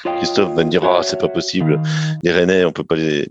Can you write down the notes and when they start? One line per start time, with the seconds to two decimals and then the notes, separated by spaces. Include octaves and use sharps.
0.05 F4 C#5 D#5 F5 G5
0.83 F#4 C#5 E5
1.61 D#3 F5